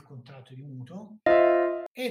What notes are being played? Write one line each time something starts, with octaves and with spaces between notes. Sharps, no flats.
F4 C5 D#5 E5